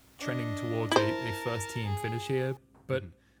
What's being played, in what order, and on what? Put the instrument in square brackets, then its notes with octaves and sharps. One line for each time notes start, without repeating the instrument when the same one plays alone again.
[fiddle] D4 D#5
[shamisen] E4 C5 [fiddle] A#4 A5
[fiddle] G#4